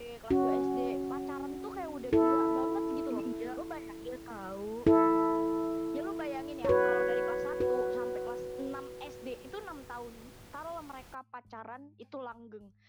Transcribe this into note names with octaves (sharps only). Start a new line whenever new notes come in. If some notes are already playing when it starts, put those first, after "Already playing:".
C#4 F#4
E4 A4
E4 A4
C#5
F#4 B4
F#4 B4